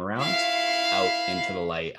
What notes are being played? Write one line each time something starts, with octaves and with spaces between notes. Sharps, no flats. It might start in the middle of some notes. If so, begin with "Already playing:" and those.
E4 F5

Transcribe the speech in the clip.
around out into the light,